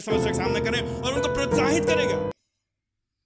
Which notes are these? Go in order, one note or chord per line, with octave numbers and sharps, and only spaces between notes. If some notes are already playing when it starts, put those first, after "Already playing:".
E1 D2 C3 F3 A4
A#4
B4
G#1 G2 D#3 A#4
B4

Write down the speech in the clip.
समस्या का सामना करें और उनको प्रोत्साहित करेगा।